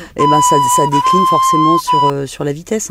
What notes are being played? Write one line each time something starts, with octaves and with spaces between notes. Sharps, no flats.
C6
B5
B5
C6
B5